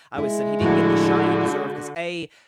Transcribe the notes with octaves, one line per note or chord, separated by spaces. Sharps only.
G#3 E4
A2 D3 F3 E4 F#4